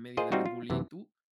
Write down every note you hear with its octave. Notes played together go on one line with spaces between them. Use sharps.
F4 G#4 A#4 C5 D#5
G3 C4 D#4 F4 F#4
F4
F#2 C3 E3